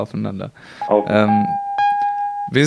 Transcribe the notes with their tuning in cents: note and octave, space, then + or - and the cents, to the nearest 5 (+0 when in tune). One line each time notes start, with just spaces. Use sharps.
G#5 -10
G5 +40
G#5 -30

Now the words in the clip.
aufeinander. Auch. Ähm, wir